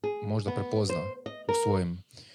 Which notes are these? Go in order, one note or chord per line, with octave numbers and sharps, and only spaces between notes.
G#4
B3
C5
D#5
A#4